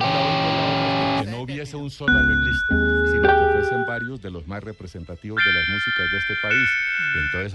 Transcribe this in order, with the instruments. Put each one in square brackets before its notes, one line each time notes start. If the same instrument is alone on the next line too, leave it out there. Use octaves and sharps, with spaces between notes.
[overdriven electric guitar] C#4 G4
[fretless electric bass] C#2 B3 [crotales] F#6
[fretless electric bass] D#2 G#3 C4 [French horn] G#4
[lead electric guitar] G4 G5
[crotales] F6 G6 A6 C7 D7 G7
F#6 C#7 E7